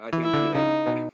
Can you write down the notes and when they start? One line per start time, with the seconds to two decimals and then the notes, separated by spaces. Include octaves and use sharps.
0.13 E3
0.22 E4
0.33 D3
0.54 C#3 D#4
0.87 B2